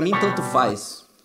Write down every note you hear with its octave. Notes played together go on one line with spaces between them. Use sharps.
C2 B2 G3 C#5